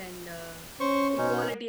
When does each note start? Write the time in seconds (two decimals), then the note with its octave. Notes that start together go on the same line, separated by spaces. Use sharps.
0.80 C#4 C5 C#6
1.18 B2 C#4 D#4